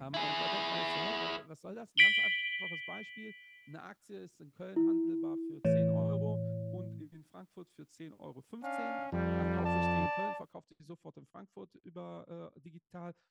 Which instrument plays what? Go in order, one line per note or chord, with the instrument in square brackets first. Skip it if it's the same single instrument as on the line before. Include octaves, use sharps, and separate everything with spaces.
[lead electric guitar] E4 G#4
[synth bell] B6 D7 F#7 G7
[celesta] E4
[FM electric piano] A2 E3 [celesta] C#5
[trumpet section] C#4 D4 F5
[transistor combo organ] F2 [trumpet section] G3
[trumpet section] D5 A5